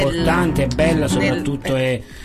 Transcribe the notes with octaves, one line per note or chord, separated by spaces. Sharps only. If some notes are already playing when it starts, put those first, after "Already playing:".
C2 C3 F#3
C2 C3 F#3
C2 C3 F#3
F#3 A#3 D4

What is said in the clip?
importante e bella Nel- soprattutto eh, è